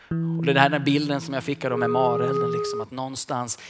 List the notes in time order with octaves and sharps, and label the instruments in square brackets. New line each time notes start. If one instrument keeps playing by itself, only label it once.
[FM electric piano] E3
[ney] G#4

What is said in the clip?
och det är den här bilden som jag fick av med marelden, liksom, att någonstans